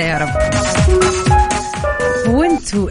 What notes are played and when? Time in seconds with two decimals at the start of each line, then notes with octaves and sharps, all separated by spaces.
0.14 F#5
0.35 D#5
0.55 D#5
0.88 F#4
1.01 E6
1.31 G#5
1.84 D5
2.00 B4
2.44 G5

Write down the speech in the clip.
يا رب وانتوا